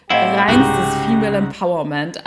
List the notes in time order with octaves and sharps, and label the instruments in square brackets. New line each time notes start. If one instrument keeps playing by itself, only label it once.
[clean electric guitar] A2 C4 E4 [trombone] G4 [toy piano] D#5 F5 F#5
[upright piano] C2 G#2 [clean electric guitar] C#3 D#4 F#4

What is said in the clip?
reinstes Female Empowerment.